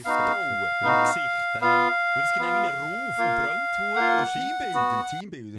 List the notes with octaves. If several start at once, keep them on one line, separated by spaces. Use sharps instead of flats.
B3 D#4 F#4 F5
B3 D#4 F#4
B3 F4 F5
B3 F4
A#3 F4
A#3 F4 F#5
B3 F#4